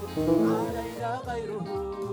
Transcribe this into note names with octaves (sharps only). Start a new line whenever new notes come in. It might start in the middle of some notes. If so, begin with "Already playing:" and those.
D#3
E3
A2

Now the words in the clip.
علينا غيره